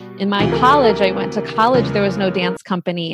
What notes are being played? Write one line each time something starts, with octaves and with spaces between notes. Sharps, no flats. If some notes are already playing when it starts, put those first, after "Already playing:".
Already playing: B2 G3 F#4
D2 C3 E3 F4
A#4
A4
A4
A4
A#4
E2 C#3 F3 G#3 B3
A#4